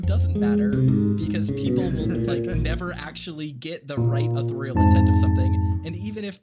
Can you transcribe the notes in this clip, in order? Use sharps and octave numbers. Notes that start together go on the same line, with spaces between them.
F2
G#3
C3
G#2
G#2
C#3
B2
B1
A2
A#2
A#1
A#2
F2 G#2 A5